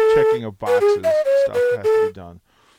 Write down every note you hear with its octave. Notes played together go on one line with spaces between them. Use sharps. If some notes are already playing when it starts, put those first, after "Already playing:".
Already playing: A4
B4
G#4
E5
D#5
C#5
B4
A4